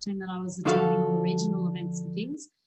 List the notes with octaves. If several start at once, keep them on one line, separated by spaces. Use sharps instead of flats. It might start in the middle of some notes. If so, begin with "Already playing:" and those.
D3 F3 D4 F#4 A4 F5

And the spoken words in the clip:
team that I was attending all the regional events and things